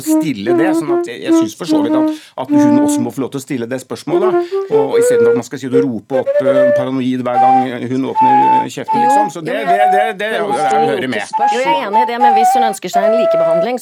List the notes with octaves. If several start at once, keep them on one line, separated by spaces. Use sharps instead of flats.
D#4
F4
E4
D#4
E4
F4
E4
D#4
D4
D#4
D4
F4
F#4
F4
G4
A4
A#4
B4
A#4
A#4
C5
C#5
D5
C#5
D5
G5
A5
G#5
A5
A5
G#5
F5
F#5
G#5
G5
A5
G#5
A#5
A5
G#5
G5
F#5
G5
F5
E5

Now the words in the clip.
å stille det. sånn at Jeg, jeg syns for så vidt at, at hun også må få lov til å stille det spørsmålet. og Istedenfor at man skal si det, rope opp øh, paranoid hver gang hun åpner kjeften, liksom. Så det, jo, det, men- det, det, det, det hører med. Jo, jeg er enig i det, men hvis hun ønsker seg en likebehandling,